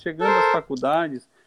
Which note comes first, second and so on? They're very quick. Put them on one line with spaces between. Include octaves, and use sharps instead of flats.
A4 A#4 C5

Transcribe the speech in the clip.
Chegando às faculdades,